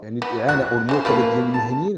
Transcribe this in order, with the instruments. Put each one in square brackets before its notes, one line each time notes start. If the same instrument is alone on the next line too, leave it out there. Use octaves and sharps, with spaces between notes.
[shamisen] B3
[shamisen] F#4 [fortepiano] F#6
[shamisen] C#3 C#4 C5
[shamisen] A3 F4 B4 [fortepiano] A#3 A#4
[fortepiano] A5